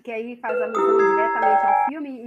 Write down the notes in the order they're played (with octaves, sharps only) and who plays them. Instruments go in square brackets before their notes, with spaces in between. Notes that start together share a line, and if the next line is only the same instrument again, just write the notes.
[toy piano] B4
[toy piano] E4 G4 D#6 [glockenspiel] E6
[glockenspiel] A#5 G#6 C7
[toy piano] D5 G5
G#5